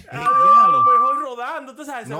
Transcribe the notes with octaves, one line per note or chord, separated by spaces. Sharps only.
D6